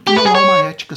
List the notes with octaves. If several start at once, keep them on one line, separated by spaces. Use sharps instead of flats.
G4
B4
G#4
C#5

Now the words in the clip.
que não há uma ética